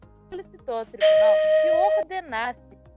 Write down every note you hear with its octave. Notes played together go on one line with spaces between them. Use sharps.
D#5